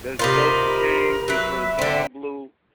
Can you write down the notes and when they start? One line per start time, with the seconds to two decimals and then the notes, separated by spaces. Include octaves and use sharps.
0.19 C3 D#4 F4 A#4 B5
1.28 F#3 B4 E5
1.79 D3 C4